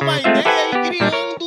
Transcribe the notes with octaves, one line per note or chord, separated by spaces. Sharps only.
C#3
G#3 A3 C4 F4 E5
G4 A4 B4 C5 F#5 G#5
B3 G4
A#2 G3 D4
A#4 C#5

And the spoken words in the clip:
uma ideia e criando